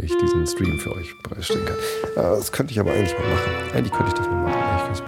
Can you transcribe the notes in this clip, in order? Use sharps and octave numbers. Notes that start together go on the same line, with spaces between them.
F4
D6
A4
F4 B4
F2 B2 F#4 D5 E6
D#3 A#3 D#4 F4 A#5 F6
A#1 B2 C#4 A5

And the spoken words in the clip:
ich diesen Stream für euch bereitstellen kann. Äh, das könnte ich aber eigentlich mal machen. Eigentlich könnte ich das mal machen. Eigentlich könnte ich